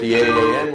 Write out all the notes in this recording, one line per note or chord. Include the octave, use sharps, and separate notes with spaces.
D#7
G6
D6
C6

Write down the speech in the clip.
the AAN